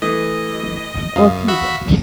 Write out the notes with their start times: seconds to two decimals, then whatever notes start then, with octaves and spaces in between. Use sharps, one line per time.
0.02 E3 A3 D#5 D#6
1.16 F#2 F5 D#6
1.48 F#4 E5 B5